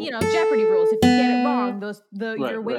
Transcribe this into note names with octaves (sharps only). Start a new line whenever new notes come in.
A4
B3